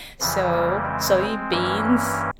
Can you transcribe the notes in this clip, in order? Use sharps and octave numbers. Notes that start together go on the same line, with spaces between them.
F2 C#3 E3 F3
G3 A#3
G#3 C4
G2 E3 A#3 C#4